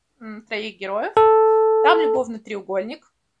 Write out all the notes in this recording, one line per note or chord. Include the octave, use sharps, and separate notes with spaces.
A4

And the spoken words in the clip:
троих героев. Там любовный треугольник.